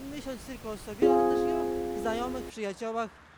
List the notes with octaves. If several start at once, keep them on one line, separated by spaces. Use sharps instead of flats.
C4 F4 G#4